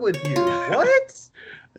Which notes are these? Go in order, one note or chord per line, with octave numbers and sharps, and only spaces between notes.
C#5
C#5
F4
D#5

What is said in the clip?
with you? What?